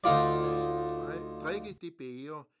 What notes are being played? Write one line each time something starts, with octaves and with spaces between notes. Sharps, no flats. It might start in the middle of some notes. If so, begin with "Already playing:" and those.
D2 D#4 F4 D5